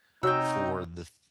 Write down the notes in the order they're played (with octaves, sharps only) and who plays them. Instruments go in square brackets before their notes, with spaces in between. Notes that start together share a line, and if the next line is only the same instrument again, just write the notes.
[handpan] C3 C#5 [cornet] D#4 [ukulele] F#4 G#5 [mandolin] G5 E6